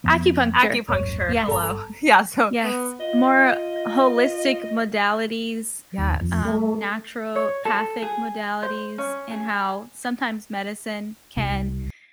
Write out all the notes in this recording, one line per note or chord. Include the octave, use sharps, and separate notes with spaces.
F2 F3 B3
D#1 G#1 F#2 C#5
D1 G1 A4 A#5
B3
F4 D#5
D#2
F2
A3
C#5
A4
G#4
C5
C#4
G#4
C2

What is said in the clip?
Acupuncture. Acupuncture. Yes. Hello. Yeah. So, yes. More holistic modalities yes um, naturopathic modalities and how sometimes medicine can